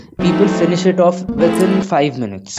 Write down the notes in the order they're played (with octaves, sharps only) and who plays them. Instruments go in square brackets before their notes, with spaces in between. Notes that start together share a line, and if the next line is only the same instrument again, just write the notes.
[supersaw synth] E3 A3 C4 D#4 [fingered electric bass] F#3
[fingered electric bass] A#3
[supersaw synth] F3 G#3 C4 E4 [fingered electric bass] A3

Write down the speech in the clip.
people finish it off within five minutes.